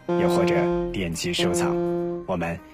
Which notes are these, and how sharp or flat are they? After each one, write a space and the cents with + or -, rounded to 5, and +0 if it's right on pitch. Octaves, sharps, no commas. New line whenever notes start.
F3 -5
F3 -15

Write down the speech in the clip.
又或者点击收藏。我们